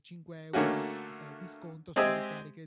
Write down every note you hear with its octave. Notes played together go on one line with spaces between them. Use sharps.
D3 A3 A#3 C#4 F#4
G#3 C4 G4 G#4 D#5 E5